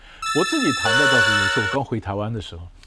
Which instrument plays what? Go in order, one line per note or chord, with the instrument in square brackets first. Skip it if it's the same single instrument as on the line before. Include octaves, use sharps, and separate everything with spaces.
[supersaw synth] E6 A6
[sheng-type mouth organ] A#4 C#5 [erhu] F#6